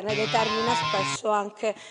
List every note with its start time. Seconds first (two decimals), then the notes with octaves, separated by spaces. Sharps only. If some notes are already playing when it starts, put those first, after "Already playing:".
0.09 C#3
0.24 D3
0.38 D#3 B5
0.48 C6
0.59 C6
0.68 E3 A#5
0.83 D#3 C6
0.97 C#3 C6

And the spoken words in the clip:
ne determina spesso anche